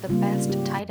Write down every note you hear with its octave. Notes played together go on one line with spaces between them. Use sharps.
C#3 G3 A#3 F4
G4